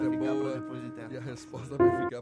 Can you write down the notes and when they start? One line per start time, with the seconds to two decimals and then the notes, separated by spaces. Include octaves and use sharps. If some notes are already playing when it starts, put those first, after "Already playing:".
Already playing: D#4
1.80 F4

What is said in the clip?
vai é ficar boa. depois do interno. E a resposta vai ficar